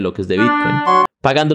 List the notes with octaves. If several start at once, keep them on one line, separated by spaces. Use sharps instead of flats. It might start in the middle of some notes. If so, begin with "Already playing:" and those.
D4
F#3 C6 C#6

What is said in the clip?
bloques de Bitcoin, pagando